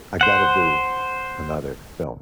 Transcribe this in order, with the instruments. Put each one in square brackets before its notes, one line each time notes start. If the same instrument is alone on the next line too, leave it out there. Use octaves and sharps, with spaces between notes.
[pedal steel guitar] C5 F#5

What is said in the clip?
I got to do another film.